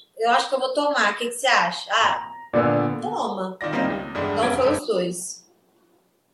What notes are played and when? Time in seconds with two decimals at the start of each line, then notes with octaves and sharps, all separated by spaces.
2.01 A#5
2.53 A#2 D3 B3 D5 E6
3.61 D#3 F4 D5 A#6
3.73 G3 A#3 C4 C#4 D#4 F4
3.84 C#2
4.15 E2 G2 G#3 A3 D4
4.43 F1 C#4 G#6 D7
4.64 G1 A3 A4